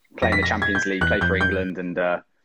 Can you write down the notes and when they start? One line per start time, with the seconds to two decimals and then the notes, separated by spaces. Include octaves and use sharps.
0.22 F2 A#6
0.32 B6
0.43 A#6
0.62 G#6
0.75 G6
1.01 E2 F#6
1.21 F2 G6
1.41 G6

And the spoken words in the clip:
play in the Champions League, play for England, and uh,